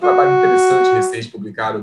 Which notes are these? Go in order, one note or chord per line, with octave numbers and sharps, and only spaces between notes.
F#4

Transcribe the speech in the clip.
trabalho interessante recente publicado